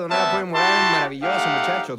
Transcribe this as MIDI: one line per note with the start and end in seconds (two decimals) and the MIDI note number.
0.11 0.40 55
0.11 0.40 59
0.11 0.40 60
0.11 0.40 76
0.11 0.40 81
0.55 1.05 64
0.55 1.05 66
0.55 1.05 67
0.55 1.05 81
0.55 1.05 84
1.23 1.83 57
1.23 1.83 63
1.23 1.83 67
1.23 1.83 77
1.23 1.83 78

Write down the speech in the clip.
donar apoyo moral, maravilloso, muchachos.